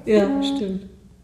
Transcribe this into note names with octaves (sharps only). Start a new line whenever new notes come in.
E4
G4
C#4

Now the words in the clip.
Ja, stimmt.